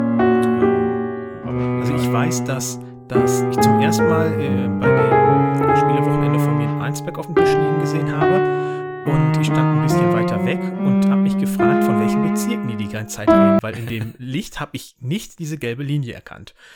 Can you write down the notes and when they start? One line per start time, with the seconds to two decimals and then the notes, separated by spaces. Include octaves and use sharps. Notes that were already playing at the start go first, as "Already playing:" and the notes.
Already playing: A#2 C#4
0.19 F#4
0.62 G4
1.46 B2
3.15 B2 G4
3.57 A2 G#4
3.99 G#2 A#4
4.42 G2
4.84 C3 A#4
4.97 A4
5.11 G#4
5.24 C#3 A4
5.61 A4
5.68 D3 G#4
7.37 D3 G4
8.21 F#4
9.06 D#3
9.48 D#3
9.90 F3 F4
10.32 F#3
10.75 G3
11.59 G#3 F4
13.27 G3 E4